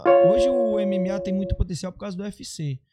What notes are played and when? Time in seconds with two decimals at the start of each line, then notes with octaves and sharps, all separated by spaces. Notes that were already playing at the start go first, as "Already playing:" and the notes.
0.06 F4 C#5